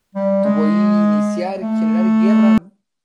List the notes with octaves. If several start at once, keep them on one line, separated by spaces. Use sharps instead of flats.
G3
G#3
A3